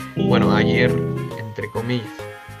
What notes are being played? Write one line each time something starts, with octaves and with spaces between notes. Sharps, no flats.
E2 C3 E3 G3